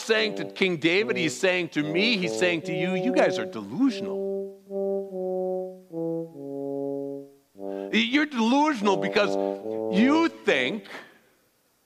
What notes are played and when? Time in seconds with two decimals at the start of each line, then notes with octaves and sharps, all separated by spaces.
0.17 G2
0.99 B2
1.81 G2
2.22 A2
2.63 F#3
3.87 G3
4.69 G3
5.11 F#3
5.92 E3
6.34 C#3
7.57 G2
8.80 G2
9.22 G2
9.64 A2
10.46 G2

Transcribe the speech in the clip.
saying to King David, He's saying to me, He's saying to you, you guys are delusional. You're delusional because you think